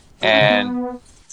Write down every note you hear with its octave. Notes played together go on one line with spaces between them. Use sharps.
F#3
C#4
C#3
B3